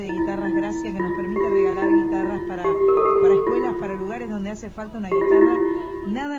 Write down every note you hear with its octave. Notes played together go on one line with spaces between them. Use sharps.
E4
F4
E4
F4
G4
F4
E4
F4
G4
A#4
A4
G4
F4
G4
F4
E4
F4